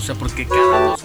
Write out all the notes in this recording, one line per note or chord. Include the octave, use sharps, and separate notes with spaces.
F#4 B4 C#5
A3 G4 A5